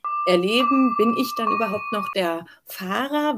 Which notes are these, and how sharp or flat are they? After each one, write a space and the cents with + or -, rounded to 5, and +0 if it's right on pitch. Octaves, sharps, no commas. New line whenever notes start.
D6 +15
D6 -15
C#6 -10